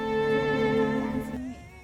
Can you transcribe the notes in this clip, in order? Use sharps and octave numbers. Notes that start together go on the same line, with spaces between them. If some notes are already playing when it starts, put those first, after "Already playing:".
Already playing: D3 A3 C4 A4